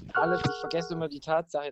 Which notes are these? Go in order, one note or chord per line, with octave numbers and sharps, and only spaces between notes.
G#4 A#4 F#5 C#6 F6 F#6